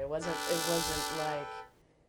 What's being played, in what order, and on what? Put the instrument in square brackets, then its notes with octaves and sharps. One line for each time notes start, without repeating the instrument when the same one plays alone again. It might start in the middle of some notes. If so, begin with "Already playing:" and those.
[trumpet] D4 [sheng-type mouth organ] A4 B4 G5